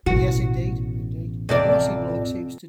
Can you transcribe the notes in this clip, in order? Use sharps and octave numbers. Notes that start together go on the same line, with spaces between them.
A1 B2 F#4
F2 C3 D5